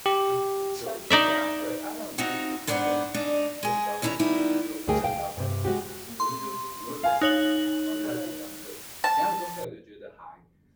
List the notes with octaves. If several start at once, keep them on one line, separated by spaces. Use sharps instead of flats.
G4
D#4 D5 E5
C4 D#4 F4 F#4 F#5
G#2 B3 D4 C5 C#5 F#5
G#2 D4 D#4
G#3 G#4
D#2 C#4 E4 A5 A#5
G3 B3 D#4 E4
D2 G3 A3 G#4 A#4 G5
F5 G5
G2 C3
G#3 F#4 G4
C6
F5 G#5
D#4 C#5 F#6 F#7
A5